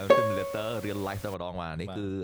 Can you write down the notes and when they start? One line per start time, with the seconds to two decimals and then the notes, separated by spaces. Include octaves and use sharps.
0.10 C#5